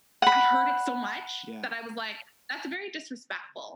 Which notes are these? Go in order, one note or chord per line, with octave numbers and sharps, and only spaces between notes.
F#5 B5